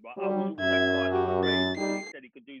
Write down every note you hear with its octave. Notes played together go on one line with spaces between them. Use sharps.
F#3 G3
F#2 E5 G#6
F#4 G4
A6
G3 D#4 G4 C7